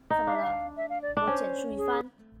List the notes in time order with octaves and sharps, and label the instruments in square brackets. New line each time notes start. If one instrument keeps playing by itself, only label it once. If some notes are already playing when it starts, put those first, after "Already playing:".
[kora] D#4
[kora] D4 [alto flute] F5
[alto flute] E5
F5
E5
F5
D5
[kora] D4
[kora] C#4 [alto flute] C5
[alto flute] G#4